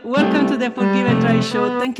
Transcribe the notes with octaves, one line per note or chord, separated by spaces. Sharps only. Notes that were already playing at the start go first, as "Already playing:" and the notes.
G3 A3 C4 G4
G3
C3 F3 A3 C4
B3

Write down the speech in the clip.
Welcome to the Forgive and Thrive Show. Thank